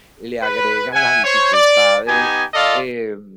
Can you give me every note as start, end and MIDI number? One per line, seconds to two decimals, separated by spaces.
0.42 0.87 71
0.93 1.22 76
0.93 1.22 78
0.93 1.22 80
1.24 1.52 72
1.24 1.52 73
1.54 1.97 74
2.08 2.43 59
2.08 2.43 63
2.08 2.43 67
2.08 2.43 80
2.54 2.78 65
2.54 2.78 69
2.54 2.78 74
2.54 2.78 75
2.54 2.78 77